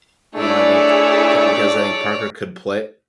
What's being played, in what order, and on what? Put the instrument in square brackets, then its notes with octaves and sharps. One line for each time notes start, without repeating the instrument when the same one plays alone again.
[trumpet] A3 [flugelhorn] D4 [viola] E4 G#4 [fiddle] C#5 D5